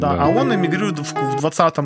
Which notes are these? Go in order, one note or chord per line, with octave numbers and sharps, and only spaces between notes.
E4
C3
C#3 F4
D3 F#4
D#3
G#4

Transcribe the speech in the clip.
Да, да, да. А он эмигрирует в, в 20